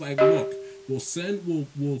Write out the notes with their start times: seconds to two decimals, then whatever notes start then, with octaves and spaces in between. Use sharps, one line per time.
0.18 G4 D#5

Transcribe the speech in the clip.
like, look, we'll send, we'll we'll